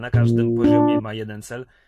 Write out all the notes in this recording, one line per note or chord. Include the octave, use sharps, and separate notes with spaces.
A#2
D4